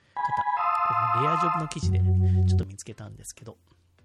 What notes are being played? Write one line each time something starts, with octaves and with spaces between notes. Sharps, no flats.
G#5 B5
F5 A5 C6 D#6 E6
F#2 F#3